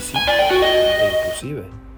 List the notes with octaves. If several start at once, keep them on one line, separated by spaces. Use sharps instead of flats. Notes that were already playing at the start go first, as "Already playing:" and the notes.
G#5
D5
G5
F#4
D#5